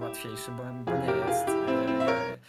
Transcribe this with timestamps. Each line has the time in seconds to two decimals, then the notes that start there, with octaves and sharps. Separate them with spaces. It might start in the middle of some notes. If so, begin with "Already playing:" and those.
Already playing: E4 G4
0.87 F2 C3 E3 F4 G#4
1.08 G4 A#4
1.22 G4
1.27 F4 G#4
1.47 E4 G4
1.67 C4 E4
1.87 C4 E4
2.00 E5
2.07 A#4 C#5